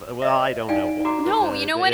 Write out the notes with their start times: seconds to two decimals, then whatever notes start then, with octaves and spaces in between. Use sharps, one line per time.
0.22 C#5 D#5 E5
0.69 D#4 D5 F5 G5 G#5
1.05 F#4 A#5 D6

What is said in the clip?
Well, I don't know what. but, No, uh, you know what?